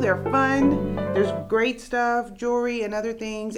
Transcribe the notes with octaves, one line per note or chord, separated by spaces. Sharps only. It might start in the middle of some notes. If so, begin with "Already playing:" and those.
Already playing: G2 D3 G3 C5
A4
G2 D3 F#3 A3 B4
D5
C5
D5
E5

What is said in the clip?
They're fun. There's great stuff, jewelry and other things.